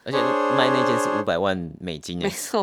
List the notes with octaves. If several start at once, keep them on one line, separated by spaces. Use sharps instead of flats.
D4 G#4 C5 C#5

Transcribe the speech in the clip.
而且卖那间是五百万美金，没错。